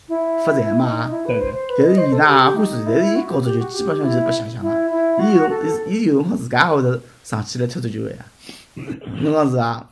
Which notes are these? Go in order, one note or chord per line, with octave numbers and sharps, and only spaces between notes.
E4
D#4
D#4
E4
B4
C5
C5
B4
D#5
C5
A4
G4
G4
D#4
E4
F#4
G4
G4
F#4
G4
E4
E4
E4
F#4
A4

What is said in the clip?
发财嘛？对对，但是伊呢也欢喜，但是伊搞足球基本上就是白相相个，伊有辰伊伊有辰光自家也会得上去来踢足球个呀，侬讲是啊？